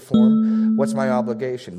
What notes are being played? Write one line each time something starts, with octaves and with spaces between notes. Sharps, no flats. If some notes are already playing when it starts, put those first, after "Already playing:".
A3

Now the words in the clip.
form? What's my obligation?